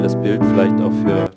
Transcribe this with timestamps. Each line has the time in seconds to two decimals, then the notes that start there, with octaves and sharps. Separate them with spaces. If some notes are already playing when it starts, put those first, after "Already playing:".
Already playing: B2 G3 E4
0.41 A2 A3 D4
1.05 A2 E3 A3 E4